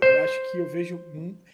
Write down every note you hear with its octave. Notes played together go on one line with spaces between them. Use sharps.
C5